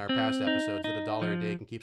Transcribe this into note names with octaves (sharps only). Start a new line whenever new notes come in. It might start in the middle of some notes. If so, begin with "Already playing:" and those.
C4
D#4
D#4
F3